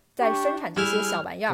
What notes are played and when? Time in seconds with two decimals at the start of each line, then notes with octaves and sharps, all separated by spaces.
0.20 D4 G4 C#6
0.76 G3 E4 G#4 F6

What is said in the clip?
在生产这些小玩意儿。